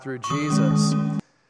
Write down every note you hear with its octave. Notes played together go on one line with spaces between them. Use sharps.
C#6
D#3 D#6
G#3 C#4
D#3
G#3 C#4